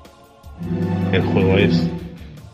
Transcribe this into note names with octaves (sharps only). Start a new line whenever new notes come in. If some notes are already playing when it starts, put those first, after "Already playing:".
G2 E3 F3 B3 F#4 A5